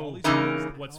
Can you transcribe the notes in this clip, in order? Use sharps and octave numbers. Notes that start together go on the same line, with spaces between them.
C#3 E3 A#3 D#4 A#4